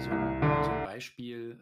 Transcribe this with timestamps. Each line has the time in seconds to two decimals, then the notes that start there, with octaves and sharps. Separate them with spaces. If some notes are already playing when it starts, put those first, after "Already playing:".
Already playing: C2
0.11 C2
0.42 D3